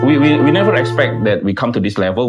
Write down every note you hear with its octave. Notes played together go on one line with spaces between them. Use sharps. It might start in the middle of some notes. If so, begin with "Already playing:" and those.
Already playing: A#2 F4 A4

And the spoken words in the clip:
We, we we never expect that we come to this level.